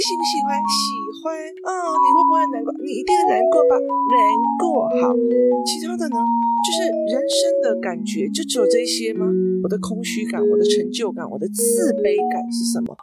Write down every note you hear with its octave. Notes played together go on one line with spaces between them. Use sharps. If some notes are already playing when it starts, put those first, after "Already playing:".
B3 A#5
G#5
G#3 G#5
A#5
C#4 C#6
E4
F#4
F#4
C#4 C#6
B5
A#5
B5
C#4
D#4
F#4
F#4 G#5
F#5
C#4 E5
B4
C#4 C#5
B5
C#4
B5
A#3 A#5
G#5
A#3 F#5
E5
B3 B4
A#4
F#4
B4
A#3 G#5
A#3
A#3 A#5
A#5
A#3 A#5
G#5
E4 E5
D#5
E4
C#5
F#4 C#5
A#3
G#3
C#4
E4 B4
A#3
F#3 F#4
F#3
E4
A#3
G#3 G#4
B3
G#3
G#3
A#3 A#4
C#5
D#4
G#4
A#3 F#5
A#3